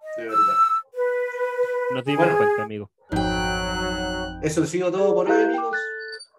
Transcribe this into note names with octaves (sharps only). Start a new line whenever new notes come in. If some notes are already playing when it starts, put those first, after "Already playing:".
D#5
E6
B4
G#4
G#1 F2 F#3 D#4 G5 F#6 G6
G#4 D5
E4 G4 B4 F5 F#6 G6
G5 D6
A4 F#6 A6